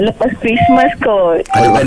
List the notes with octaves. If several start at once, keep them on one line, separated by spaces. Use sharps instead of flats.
F5
G5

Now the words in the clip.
lepas Christmas kot. Ada plan